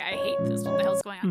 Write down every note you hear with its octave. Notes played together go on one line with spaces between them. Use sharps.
C#5
A#2 F3 G#3 C#4 F4
C#5